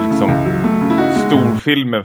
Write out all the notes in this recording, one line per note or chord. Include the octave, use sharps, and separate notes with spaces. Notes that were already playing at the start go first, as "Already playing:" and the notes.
Already playing: A3 E4
C#3
C#2
F#3
A3
C#3
E4
D#4 F#4
G#3
A2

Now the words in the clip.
liksom storfilmen